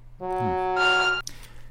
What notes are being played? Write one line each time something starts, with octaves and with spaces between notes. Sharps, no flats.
F#3
F6